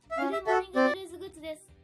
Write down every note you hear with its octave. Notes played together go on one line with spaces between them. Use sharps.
E5
C#4 F5
E5
F#4 A4 E5
C4 D5